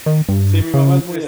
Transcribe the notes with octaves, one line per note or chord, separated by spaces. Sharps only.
D#3
G2
C#3